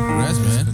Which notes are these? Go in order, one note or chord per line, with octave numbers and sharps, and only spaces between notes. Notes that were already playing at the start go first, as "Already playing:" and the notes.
Already playing: A#3
D#3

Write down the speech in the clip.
oh, congrats, That's man!